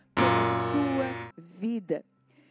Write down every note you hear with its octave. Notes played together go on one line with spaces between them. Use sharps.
F#2 A#2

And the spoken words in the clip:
pela sua vida.